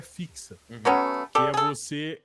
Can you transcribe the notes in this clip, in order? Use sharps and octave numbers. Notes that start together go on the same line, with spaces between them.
F#3 A3 B3 C#4
G4 A4 D5
G#4 A4